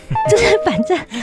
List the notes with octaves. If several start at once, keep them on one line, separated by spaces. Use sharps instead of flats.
A5
D#5
A#4
D#5